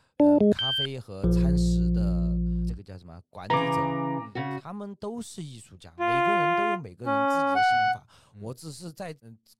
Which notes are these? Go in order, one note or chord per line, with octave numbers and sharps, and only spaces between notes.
D4
G#3
G6
A#1 F3
C#3 E3 A#5 D6
C#3 F#4
F4
C#4
F#5